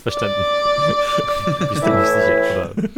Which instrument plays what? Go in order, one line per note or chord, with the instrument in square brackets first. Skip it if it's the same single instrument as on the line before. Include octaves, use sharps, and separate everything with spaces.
[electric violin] D5
[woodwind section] A2 E3 E4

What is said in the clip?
verstanden. Bist dir nicht sicher, aber